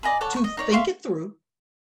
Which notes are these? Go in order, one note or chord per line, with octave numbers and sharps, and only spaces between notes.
D5 D#5 G#5 B5
A4 C#5 F#5 D6
B5 C#6
D#5
D#4 C#5 D5
E5 F5 C6 C#6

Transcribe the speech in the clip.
to think it through,